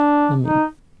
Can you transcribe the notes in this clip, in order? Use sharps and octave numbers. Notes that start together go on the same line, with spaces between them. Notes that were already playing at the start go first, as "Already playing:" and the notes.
Already playing: D4
D#4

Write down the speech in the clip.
Amin.